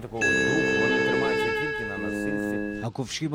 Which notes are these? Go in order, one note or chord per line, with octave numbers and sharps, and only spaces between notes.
C2 A4 G#6 E7
G#2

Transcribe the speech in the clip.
такого духу, вони тримаються тільки на насильстві. הכובשים